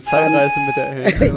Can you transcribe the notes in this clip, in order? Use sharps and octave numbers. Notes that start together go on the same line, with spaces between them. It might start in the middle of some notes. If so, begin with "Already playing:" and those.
G#5